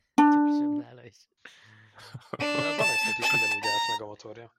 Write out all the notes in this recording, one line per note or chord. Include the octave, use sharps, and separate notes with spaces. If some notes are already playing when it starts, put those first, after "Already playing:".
D4
D4
A5
A5
A#5